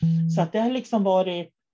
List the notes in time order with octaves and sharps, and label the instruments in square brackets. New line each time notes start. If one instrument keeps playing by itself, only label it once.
[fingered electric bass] E3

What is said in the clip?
Så att det har liksom varit,